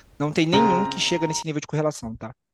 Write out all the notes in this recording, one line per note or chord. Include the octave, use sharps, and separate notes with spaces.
C#3 G#3 C4 A#5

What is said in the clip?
não tem nenhum que chega nesse nível de correlação, tá?